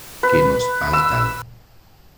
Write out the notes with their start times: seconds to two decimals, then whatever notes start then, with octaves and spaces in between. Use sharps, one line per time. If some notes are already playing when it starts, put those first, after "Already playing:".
0.23 B4
0.93 E6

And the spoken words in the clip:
que nos has dado.